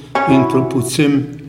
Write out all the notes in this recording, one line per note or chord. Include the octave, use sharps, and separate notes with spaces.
C#4
E4 F#4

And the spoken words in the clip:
in predvsem